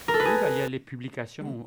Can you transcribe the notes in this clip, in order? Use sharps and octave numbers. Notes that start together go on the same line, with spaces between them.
A#4
A4
B4
G#4